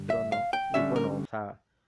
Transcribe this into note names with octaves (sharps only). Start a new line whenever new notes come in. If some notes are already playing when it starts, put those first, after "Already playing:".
Already playing: G2 D3 G3
E5
F5
G5
D2 D3 G3 C#4 E5
A#4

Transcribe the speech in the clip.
trono. Y bueno, o sea,